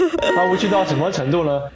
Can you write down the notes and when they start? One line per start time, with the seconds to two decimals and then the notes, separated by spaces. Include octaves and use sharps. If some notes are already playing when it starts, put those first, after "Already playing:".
0.20 A#4
0.59 D#4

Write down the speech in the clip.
它无趣到什么程度呢？